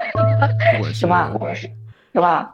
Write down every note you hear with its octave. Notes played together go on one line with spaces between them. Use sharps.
A2 E5 E6